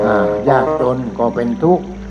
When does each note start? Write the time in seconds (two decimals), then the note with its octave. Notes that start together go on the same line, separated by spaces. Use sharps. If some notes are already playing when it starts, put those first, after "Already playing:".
Already playing: G#2
0.47 C3
0.66 D#3
0.79 D#3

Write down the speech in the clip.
ยากจนก็เป็นทุกข์